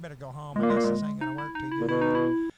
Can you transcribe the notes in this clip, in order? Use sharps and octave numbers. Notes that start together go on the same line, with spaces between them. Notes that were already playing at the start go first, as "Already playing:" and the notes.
A#2 G#3
A#3
G#3
A#3
G#3
D#4
E4
D#4
E4
A#2
B2 E4
D#4
E4